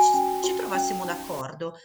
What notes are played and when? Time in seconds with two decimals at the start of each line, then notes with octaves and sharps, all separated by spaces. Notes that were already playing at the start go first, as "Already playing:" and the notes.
Already playing: F#4 G#5
0.14 C#4
0.44 F#4
0.74 C#4
1.04 D#4